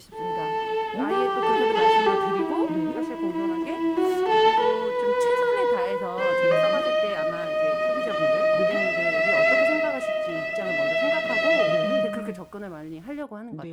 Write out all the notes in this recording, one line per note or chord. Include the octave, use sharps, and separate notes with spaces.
A4
G4
A4
A4
G4
E4
D#4
E4
E4
E4
F#4
A4
B4
C5
D#5
D#5
D#5
D#5
E5
D#5
E5
E5
E5
D#5